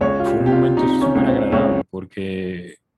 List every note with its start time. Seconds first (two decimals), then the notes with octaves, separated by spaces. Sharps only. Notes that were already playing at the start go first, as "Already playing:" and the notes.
0.01 C#2 C#5
0.20 F4
0.26 G4
0.39 C3
0.46 G4
0.52 F4
0.77 C3 D#4
1.01 C#4
1.15 C#2
1.27 C4
1.52 C#2 C#4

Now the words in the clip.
fue un momento súper agradable porque